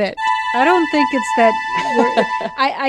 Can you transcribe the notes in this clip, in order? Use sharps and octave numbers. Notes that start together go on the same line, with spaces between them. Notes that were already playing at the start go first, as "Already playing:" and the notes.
A5 B5